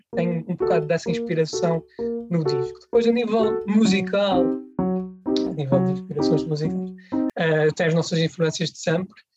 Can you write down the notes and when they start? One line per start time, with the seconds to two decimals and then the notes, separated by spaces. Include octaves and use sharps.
0.13 A#3
0.60 F#4 A4
1.06 A#3
1.53 F#4 A4
1.99 A#3
2.45 F#4 A4
2.93 A#3
3.39 F#4 A4
3.85 F#3
4.31 C4 D#4 G4
4.79 F#3
5.26 C4 D#4 G4
5.72 F#3
6.19 C4 D#4 G4
6.65 F#3
7.12 C4 D#4